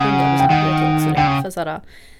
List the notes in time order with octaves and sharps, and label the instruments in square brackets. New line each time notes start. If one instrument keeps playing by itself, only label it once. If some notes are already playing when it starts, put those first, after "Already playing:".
Already playing: [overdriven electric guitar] C#3 [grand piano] F#5
[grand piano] G5
[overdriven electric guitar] D#3 [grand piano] F#5
[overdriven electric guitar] D3 [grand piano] G5
[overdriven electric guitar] C#3